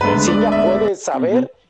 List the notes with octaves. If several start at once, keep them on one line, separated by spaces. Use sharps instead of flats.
D2 D3 G#3 B3 B4
D5
E5